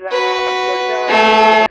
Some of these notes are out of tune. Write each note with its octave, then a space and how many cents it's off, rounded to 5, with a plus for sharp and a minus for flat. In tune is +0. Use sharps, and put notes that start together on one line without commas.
F#4 +0 B4 +0
A3 +0 A4 -45